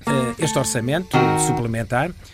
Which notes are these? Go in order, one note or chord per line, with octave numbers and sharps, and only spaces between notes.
A#3
A3
D#3 C4 F#4 A#4